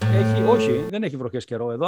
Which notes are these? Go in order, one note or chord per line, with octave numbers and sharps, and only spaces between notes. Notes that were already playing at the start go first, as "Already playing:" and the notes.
A2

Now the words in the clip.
έχει, όχι, δεν έχει βροχές καιρό εδώ.